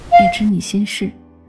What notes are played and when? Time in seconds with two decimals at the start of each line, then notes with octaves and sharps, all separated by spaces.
0.12 F5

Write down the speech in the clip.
也知你心事；